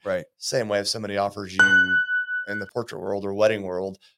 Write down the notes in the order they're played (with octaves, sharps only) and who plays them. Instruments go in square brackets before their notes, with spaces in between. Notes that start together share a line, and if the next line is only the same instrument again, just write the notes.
[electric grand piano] F#6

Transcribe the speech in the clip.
right. Same way if somebody offers you in the portrait world or wedding world,